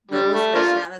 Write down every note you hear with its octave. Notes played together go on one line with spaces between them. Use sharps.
D3 G3
A3
A#3 D4 F4